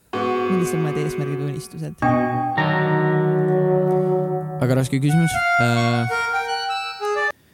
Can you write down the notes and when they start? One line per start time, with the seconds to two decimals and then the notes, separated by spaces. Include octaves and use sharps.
0.13 G#2 B3 F#4
2.02 B2 D4 D#5 G5 C#6
2.57 D3 D#3 F#3 A#5
5.09 F#5
5.34 F5
5.76 C#6
5.92 F#5
6.10 A#4
6.33 G5
6.48 F#6
6.69 E6
7.01 G#4
7.16 D5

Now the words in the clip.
millised on mõned eesmärgid või unistused? väga raske küsimus äh,.